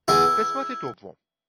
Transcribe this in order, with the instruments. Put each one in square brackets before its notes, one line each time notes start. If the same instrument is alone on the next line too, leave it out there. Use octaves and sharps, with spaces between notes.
[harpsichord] E2 E4